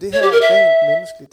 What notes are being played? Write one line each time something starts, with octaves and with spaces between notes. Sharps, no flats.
C#5
G4
A#4
E5